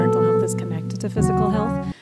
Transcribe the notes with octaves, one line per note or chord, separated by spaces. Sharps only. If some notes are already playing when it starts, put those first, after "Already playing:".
Already playing: A#2 F#3 B3 A4
D#2 C#3 F#3 F#4
C#4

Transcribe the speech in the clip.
mental health is connected to physical health.